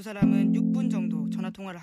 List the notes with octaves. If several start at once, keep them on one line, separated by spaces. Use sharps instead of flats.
F3 A3 C4